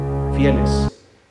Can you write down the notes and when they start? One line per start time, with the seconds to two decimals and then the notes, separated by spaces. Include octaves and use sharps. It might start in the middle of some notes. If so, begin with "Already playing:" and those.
Already playing: C#2 C#3
0.39 G#3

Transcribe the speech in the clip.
fieles.